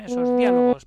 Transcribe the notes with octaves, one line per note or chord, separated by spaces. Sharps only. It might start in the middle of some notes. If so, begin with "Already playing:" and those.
B3